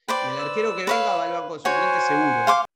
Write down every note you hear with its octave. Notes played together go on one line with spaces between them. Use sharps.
B4 C5 D5 G5
E6
B4 C#5 F5
F#4 C5 C#5 F#5 G#5
F5 C6 D6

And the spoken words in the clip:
Y el arquero que venga va al banco de suplentes seguro.